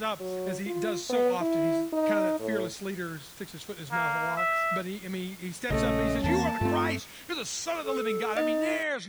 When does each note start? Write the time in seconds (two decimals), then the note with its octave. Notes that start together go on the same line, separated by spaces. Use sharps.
0.20 F#3
0.66 F4
1.10 B3
1.41 E4
1.93 D#4
2.40 A2
3.92 A#3
4.37 E5
5.70 A#1 C#3 A3 C#4 D#5
6.24 E2 E3 A#3 C4 A5
6.61 G2 A3 C4 F4
7.83 A4
8.37 D#4 D#5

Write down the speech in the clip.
up as he does so often. He's kind of that fearless leader, sticks his foot in his mouth a lot. But he, I mean, he steps up and he says, you are the Christ. You're the son of the living God. I mean, there's